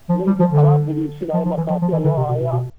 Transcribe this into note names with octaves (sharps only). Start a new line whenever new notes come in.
F3
G3
F3
D3
F3
F3
E3
F3
F3
E3
D3
C3
B2
B2
B2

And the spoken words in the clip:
ninkii alaab buu iibsinayo markhaatiya loo hayaa